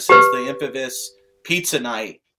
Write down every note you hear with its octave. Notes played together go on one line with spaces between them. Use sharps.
G4 B4